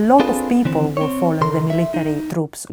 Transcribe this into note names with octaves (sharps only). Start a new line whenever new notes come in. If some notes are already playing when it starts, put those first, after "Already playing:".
C4 D4 F4 G#4 A4 B4
D3 E3 C4
C4 C#5
C#3 A4 A#4 C6
E5
D#4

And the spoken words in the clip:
lot of people were following the military troops